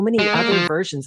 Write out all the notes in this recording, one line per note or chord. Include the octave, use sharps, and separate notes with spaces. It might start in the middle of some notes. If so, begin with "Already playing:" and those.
G#3
A#3
F3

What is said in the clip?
many other versions